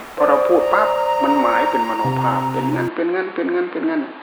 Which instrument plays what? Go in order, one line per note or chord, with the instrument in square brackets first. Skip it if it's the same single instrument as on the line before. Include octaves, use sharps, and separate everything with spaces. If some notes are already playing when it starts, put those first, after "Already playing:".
[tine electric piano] C5 D5 D#6
[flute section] A#5
[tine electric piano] C3